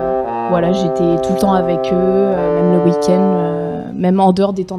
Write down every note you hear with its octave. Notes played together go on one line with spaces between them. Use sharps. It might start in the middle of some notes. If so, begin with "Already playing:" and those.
Already playing: C3
A#2
C3
D3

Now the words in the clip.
voilà, j'étais tout le temps avec eux, même le week-end, même en dehors des temps